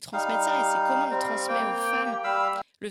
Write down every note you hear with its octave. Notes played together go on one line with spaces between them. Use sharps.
G3 D#4 F5
G3 C4
A#3 G5
G4
G3 F5 B5 E6